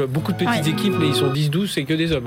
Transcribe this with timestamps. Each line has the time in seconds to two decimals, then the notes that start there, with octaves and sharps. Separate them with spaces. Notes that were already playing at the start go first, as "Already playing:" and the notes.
0.19 A2 F#5
0.61 B2 G#3 A#3 F#4 D#6
0.92 A2 D#3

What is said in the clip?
vois beaucoup de petites équipes, mais ils sont 10, 12, c'est que des hommes.